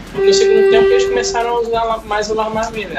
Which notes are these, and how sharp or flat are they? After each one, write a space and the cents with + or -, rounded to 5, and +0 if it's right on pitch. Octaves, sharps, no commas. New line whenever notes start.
G4 -5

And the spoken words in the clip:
No segundo tempo eles começaram a usar mais o Lamar Miller.